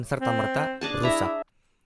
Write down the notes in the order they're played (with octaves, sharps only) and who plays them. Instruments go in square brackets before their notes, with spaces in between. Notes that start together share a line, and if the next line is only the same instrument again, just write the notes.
[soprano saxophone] C4
[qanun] D4 G#4 A5
[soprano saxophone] E4 [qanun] E5 A#5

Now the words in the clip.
serta-merta rusak.